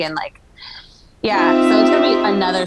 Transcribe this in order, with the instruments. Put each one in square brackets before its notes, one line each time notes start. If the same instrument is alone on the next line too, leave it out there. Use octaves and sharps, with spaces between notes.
[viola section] C4 D#4 F4 G4 E5